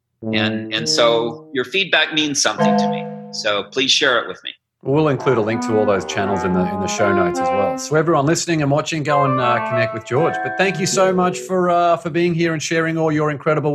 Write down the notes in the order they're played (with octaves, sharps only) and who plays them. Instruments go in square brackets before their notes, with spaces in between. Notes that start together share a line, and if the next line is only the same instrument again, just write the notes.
[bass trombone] A2
D#3
[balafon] D#3 G#3 B4 E5 A5
[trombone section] A#1
B3
D#2
B2
G#3
F4
C4
[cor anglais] C5
D5
A3
A3
E5
[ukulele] E4 C5 F#5 [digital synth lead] C#6
[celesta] G6 A6
[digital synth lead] D#3
[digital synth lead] A#3 [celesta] F#4 G#4 B4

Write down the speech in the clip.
And and so your feedback means something to me. So please share it with me. We'll include a link to all those channels in the in the show notes as well. So everyone listening and watching, go and uh, connect with George. But thank you so much for uh, for being here and sharing all your incredible